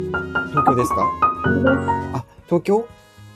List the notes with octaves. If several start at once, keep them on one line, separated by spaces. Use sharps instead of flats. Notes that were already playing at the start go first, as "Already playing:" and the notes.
Already playing: F2 D#3 F#3
F6
F6
D#6
D#6
C#6
C#6
C6
D#6
F#2 C#3 F#3 A#3 F#6
F6
A#5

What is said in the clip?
東京ですか？です。あ、東京？